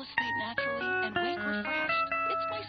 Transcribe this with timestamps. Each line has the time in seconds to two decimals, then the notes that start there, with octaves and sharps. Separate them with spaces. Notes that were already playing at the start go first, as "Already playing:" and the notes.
0.18 A#5
0.58 C#5
0.81 F#4
1.16 F4
1.37 G#3
1.65 D#4
1.89 E5
2.12 E5